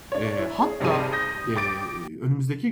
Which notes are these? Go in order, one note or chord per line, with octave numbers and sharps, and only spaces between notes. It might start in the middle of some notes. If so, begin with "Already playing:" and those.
D4 C#5
E4
G#4
G2 C3 D#4 G#4 A5 D#7
D#6 G6 A#6
G5 D6 A6 D7